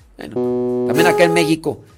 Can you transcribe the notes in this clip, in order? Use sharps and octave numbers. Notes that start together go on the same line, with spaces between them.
B2
G#4